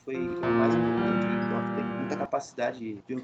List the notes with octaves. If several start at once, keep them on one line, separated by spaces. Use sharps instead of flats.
F3
A#2
E3
G3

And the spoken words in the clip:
que, foi, que é o mais importante aí, que o Dortmund tem muita capacidade de